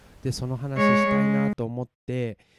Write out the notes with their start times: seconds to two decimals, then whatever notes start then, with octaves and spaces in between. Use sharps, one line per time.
0.77 G#3 C#5
1.07 G#3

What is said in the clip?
でその話したいなと思って